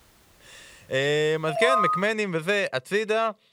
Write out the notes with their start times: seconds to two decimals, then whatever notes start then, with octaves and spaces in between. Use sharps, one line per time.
1.49 F5
1.55 E5
1.62 C6
1.69 D#6